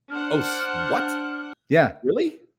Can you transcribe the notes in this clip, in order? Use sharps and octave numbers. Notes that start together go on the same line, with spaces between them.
D4 C5 F#5 F6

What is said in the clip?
oh, what? Yeah, Really?